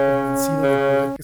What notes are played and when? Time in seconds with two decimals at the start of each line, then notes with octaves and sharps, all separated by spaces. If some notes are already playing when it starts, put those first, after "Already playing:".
Already playing: C#3 C#4
0.63 C#3